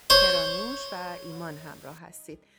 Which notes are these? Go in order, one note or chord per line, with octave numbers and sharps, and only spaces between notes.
C5 C#5